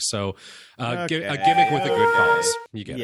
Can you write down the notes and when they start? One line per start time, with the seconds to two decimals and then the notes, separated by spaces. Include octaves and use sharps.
1.42 G5
1.85 A#4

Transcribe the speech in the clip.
So, uh, gi- a gimmick with a good cause. You get it.